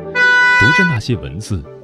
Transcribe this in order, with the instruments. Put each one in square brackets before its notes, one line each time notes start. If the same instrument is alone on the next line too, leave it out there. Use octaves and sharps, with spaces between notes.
[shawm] B4